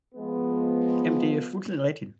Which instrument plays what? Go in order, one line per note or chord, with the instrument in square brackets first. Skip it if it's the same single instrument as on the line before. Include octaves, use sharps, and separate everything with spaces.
[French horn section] F3 G#3 B3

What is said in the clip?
Jamen, det er fuldstændig rigtigt.